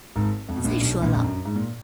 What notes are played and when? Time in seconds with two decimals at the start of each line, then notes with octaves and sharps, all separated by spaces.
0.15 G#1 G#2
0.49 F2
0.56 B2
0.64 A#1 A#2
0.80 B1 B2
1.02 A#1 A#2
1.14 F2
1.23 F#2
1.45 G#2
1.56 A#2